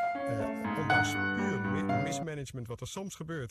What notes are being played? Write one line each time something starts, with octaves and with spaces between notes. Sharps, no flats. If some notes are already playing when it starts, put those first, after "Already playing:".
Already playing: F5
C#4
A3
G#2
D3 F#5
G2
G3
G2
C#3 F5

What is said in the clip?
uh, ondanks puur mismanagement wat er soms gebeurt.